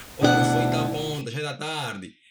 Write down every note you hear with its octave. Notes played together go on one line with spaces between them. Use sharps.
D2 B2 D4 E4 A#4 F#5